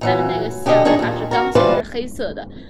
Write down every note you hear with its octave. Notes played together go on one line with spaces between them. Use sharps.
A#2 E3 F#3
B2 D3 G4 G#4 D#5
A#2 D#3 D4 D#4 G#4
D#2 A#2
F#4 A#4
E3 G3 F4 B4 C5 D5